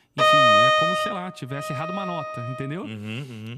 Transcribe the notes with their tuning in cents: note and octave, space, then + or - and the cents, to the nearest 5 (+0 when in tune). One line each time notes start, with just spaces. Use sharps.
D#5 -10
D#5 +0